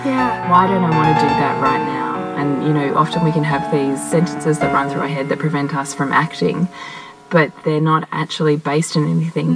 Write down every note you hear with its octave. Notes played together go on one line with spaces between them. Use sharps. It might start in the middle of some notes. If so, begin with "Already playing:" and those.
Already playing: B2
F#3 A5
B2
A#5
A#3
B2 A5
G#5
A#3 A5
A5
A#3
D#3 A5
D#3
F#3
F#3
D#3
A#3
A3 A5
D3
G#5
A3
D3
D3
D3
C#3 F5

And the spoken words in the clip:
Yeah. Why don't I want to do that right now? And, you know, often we can have these sentences that run through our head that prevent us from acting, but they're not actually based in anything.